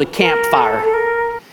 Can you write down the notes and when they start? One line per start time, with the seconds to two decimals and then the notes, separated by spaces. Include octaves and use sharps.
0.20 A#4
0.57 A4
0.85 A4
0.94 A#4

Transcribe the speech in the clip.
a campfire.